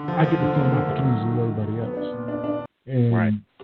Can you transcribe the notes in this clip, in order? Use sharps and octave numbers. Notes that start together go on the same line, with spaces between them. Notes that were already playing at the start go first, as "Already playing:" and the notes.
Already playing: D3
F3
F3
D3
A#3
D3
A3
F#3
D#3
D#3
D#3
F#3
B3
D4
A#2
D4
D4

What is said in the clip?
I get the same opportunities as everybody else. And Right.